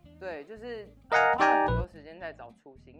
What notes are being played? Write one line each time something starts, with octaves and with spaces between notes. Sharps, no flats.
A#4 D#5 F5 F#5 G#5 A#5
D#4 G4 D5 G5 G#5 A#5
A#1 B4